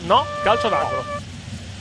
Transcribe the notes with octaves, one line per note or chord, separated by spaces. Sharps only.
D5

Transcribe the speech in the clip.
no calcio d'angolo